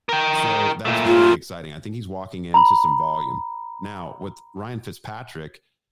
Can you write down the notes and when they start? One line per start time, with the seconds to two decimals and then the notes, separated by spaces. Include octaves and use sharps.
0.09 A#4 G5
0.85 A#2 A3
1.06 F4
2.54 A#5 B5